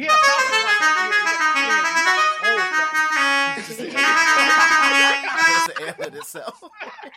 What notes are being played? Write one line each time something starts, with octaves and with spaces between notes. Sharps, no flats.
D#5
C#5
C5
A4
G#4
D#4
F#4
G#4
E4
D#4
C#4
D#4
E4
E4
F#4
D#5
G#4
F#4
D#4
D#4
D#4
C#4
C#4
D#4
E4
D#4
C#4
D#4
E4
D#4
C#4
C#4
E4